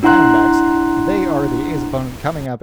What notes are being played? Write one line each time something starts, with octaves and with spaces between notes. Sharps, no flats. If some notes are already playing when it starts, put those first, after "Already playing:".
D4 E4 F#5 A#5 C6 F#6